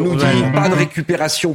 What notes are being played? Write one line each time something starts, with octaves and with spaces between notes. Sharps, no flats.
C3
B2
C3
D3
F#3
D3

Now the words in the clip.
nous dit pas de récupération